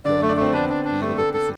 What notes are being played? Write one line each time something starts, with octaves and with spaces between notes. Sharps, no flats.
D3 D4 D5
A3
D4 D5
A3 C4 C5
C5
B3 D4 B4
D4
D4
A3
A4
A4